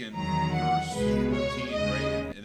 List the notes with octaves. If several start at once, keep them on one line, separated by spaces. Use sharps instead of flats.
E2 D#3 F#3 A#5
F#5
C#2 B2 G#3 B4
C#5
D#2 C#3 G#3 D#5